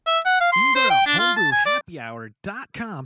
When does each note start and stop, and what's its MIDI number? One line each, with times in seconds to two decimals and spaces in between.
0.07 0.19 76
0.25 0.40 78
0.41 0.51 77
0.52 0.74 84
0.76 0.88 72
0.90 1.05 79
1.07 1.16 62
1.19 1.32 65
1.37 1.49 81
1.52 1.65 80
1.66 1.77 74